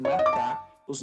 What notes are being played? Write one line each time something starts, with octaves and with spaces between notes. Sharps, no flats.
C#5
F#5
D#5
D6
A5